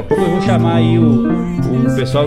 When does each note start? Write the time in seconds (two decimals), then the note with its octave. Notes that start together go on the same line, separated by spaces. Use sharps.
0.11 A4
0.17 G3 G4
0.46 A#2
0.73 A#2
1.01 A#3
1.25 D#4
1.29 F3 F4
1.58 C3
1.76 A#3
1.85 C3 C4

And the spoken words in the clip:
a pouco eu vou chamar aí o, o pessoal